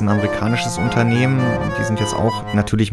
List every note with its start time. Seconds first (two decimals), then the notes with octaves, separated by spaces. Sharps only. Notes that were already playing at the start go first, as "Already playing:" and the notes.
Already playing: G#2
0.09 C#5
0.16 F3 D5
0.46 F3 F5
0.76 G#2 F#5
0.85 F5
0.95 F#5
1.07 G#2 F#5
1.15 G#5
1.22 F#5
1.37 F3 D5
1.60 D5
1.67 F3 C#5
1.97 G#2 B5
2.28 G#2 B5
2.47 B5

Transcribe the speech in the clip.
ein amerikanisches Unternehmen. Die sind jetzt auch natürlich